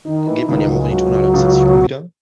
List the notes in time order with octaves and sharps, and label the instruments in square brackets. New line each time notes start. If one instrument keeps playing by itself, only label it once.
[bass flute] D#3 [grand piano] D#4
[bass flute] E3
[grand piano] C#2 [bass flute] D#3
[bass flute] F#3
G#3
[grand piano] C#2 [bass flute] F#3
[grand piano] C#2